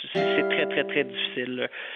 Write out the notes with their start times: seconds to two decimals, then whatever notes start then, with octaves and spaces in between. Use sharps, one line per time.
0.15 G3 E4 F5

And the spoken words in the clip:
c'est très, très, très difficile.